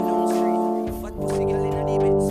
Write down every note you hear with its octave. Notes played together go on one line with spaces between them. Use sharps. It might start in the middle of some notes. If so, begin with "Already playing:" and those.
Already playing: F#3 A3 D4 F4
G2 D3 G3